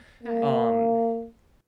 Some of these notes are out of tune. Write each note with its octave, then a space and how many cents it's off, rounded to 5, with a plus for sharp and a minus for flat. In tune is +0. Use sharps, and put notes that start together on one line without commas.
A#3 -25